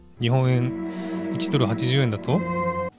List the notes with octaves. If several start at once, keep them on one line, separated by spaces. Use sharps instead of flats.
F#3 G3 A#3 E4
F#2 F3 C5